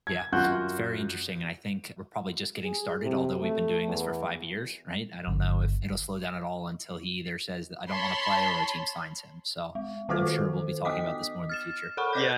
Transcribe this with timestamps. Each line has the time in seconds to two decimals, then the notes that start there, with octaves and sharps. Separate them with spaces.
0.07 G#6
0.32 F#2 F4 F#4 F#6 G6
2.64 G#4
3.04 C3
3.41 A3
3.87 E2
5.27 G1
7.90 C#5 A5 B5 C6
9.75 G#3
10.09 D#3 A3 F4 F#4 A4 C5
10.85 B3 D#5 D6 D#6 B6
11.49 F6 A6 E7
11.97 A4 A#4 F#5 B5 C#6
12.13 B4 D5 D#5 D6 F#6 G6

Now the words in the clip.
Yeah, it's very interesting. And I think we're probably just getting started, although we've been doing this for five years, right? I don't know if it'll slow down at all until he either says that I don't want to play or a team signs him. So I'm sure we'll be talking about this more in the future. Yeah.